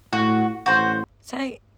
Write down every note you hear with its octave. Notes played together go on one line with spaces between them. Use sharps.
A2 F#4
A1 F#4 C5